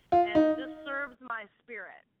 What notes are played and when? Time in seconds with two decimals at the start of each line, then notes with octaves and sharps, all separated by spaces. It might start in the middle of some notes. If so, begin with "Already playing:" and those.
0.12 F4
0.35 D#4